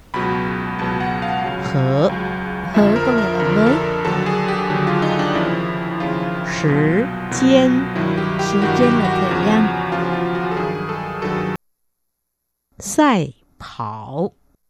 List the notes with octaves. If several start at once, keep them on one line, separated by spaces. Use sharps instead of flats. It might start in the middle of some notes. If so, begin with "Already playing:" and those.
C#2 B2 F#3 B5
C#2 B2 F#3 A5
F#5
F5
C#2 C#3 F#3
C#2 C#3 F#3
F2 D3 F3 E5
A#4
A#4
F2 D3 F3 A#4
A4
A#4
D#2 D3 F#3 A4
G#4
G4
D#2 D3 F#3
F4
D#4
D4
D#2 C#3 F3 E4
D#2 C#3 F3 F4
C2 B2 F#3
C2 B2 F#3
G2 D#3 F#3 E4
G4
G4
G2 D#3 F#3 F#4
G4
F#4
E2 C#3 F3
E2 C#3 F3 F4
F4
F#4
A4
G2 D#3 F#3 G#4
A4
G2 D#3 F#3 A4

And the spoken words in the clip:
和 hở có nghĩa là với, 时间 sự trên là thời gian, 赛跑。